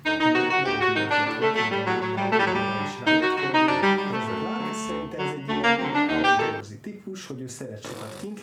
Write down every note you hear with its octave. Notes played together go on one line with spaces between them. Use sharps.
D2 D#4
D#4
C3 D#3 F#3 F#4
F#4
D2 G4
F#4
C3 D#3 F#3 D#4
D4
A2 D4
A3
F#3 A3
G3
A2 F#3
F#3
F#3 G3
A3
G3
D#2 F#3
G3
D3 F#3
D#2 D#4
F#4
D3 F#3 F#4
D#4
F#2 D4
G3
D3 F#3 G3
A3
F#2 A3
D3 F#3
D2
D3 F#3
D2 A3
A#3
D3 F#3 C4
D4
D#2 D#4
G4
D#3 F#3 A4